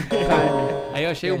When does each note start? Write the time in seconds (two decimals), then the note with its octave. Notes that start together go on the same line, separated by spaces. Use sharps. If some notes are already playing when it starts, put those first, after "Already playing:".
0.11 C#3
0.31 C#3 G3 A#3 D#4